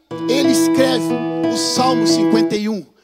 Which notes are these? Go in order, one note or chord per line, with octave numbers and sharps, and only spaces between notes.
E3
E4
E3
B3
E4
E3
E4